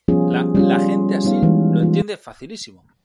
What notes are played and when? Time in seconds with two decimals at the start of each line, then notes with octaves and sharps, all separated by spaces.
0.08 F3 G3 B3 C#4 F4 G#4
0.32 G4
0.55 G3 C#4 F4
1.24 G3 B3 D#4 C#5 F5
1.43 E3 G3 G#3
1.83 F4